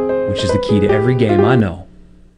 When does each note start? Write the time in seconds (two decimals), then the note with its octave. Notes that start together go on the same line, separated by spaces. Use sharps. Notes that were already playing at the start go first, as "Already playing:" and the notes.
Already playing: C4 G#4
0.09 C5
0.38 C5
0.49 B4
0.69 G#4
0.89 G4
1.29 F4
1.39 G4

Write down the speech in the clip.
which is the key to every game, I know,